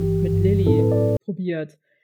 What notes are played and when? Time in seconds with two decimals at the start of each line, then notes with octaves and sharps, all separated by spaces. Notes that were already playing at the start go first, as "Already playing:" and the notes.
Already playing: G1 G2 E3 G4
0.30 G1 G2 E3
0.66 A2 F#3 C4 E4 A4
0.79 B4
0.92 D5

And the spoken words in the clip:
mit Lily probiert,